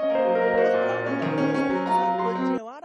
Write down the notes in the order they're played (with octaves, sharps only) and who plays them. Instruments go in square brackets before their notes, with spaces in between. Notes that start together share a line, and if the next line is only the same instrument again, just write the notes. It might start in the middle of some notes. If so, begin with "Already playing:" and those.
Already playing: [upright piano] C#4 [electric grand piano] D#5
[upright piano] A#3
[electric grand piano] C5
[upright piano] F#3
[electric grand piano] A#4
[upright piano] A#3
[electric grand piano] A#4
[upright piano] F#4 [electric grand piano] C5
[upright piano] A#2
A#2
C#4
D#3
C#4
C#4
F#3
[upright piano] F4 [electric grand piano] A#5
[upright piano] F#3
[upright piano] F#3 [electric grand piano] C6
[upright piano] C4